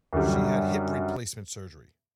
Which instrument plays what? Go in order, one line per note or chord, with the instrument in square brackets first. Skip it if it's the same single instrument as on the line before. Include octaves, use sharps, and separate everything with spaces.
[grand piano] F#2 D3 G3